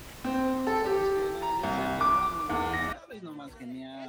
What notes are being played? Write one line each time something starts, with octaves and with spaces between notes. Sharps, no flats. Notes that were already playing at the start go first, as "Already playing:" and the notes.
C4
A4
G4
A#5
C2
D6
E2
A#6